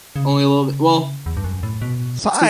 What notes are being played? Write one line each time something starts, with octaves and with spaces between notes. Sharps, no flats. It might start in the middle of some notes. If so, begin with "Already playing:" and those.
C#3
E2
G2
F#2
A2
B2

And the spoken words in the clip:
Only a little bit. Well, says-